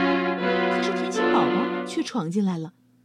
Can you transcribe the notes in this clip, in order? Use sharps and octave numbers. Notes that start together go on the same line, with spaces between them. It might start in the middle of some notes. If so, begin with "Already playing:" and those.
Already playing: F#3 C#4 F4
F#3 B3 F4 B4
F#3 B3 D4 F4 A4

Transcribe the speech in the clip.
可是甜心宝宝却闯进来了，